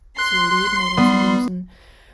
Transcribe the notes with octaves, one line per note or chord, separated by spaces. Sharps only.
C6 F#6
G3 B3